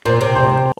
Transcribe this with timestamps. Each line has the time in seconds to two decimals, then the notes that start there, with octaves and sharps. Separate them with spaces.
0.05 A#2 C5
0.21 C3
0.35 C5